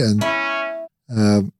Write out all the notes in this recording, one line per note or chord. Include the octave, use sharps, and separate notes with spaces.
C#4 E4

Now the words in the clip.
En eh